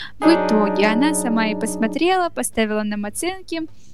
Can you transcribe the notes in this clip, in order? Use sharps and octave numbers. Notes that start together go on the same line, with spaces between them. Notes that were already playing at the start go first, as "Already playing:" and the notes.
F#3 D4 D#4 G#4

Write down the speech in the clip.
В итоге она сама и посмотрела, поставила нам оценки.